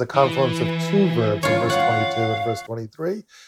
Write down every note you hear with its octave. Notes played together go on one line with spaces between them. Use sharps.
E3
F4 C#5
F5 F#5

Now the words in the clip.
a confluence of two verbs in verse 22 and verse 23